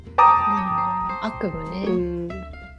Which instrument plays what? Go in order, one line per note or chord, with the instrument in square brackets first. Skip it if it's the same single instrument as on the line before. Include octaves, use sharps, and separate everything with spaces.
[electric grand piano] G5 A5 A#5 D6 D#6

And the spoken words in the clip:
あー悪夢ね。うん。